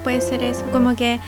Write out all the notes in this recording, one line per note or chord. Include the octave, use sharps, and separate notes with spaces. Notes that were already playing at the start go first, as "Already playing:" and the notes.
Already playing: E4
F3 C5
C4
D5
G2
C5
D5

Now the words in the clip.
puede ser eso. Como que